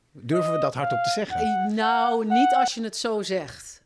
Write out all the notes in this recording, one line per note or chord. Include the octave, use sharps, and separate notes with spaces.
D#5
F5
F#5
F#5
F#5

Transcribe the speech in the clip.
Durven we dat hardop te zeggen? Eh, Nou, niet als je het zo zegt.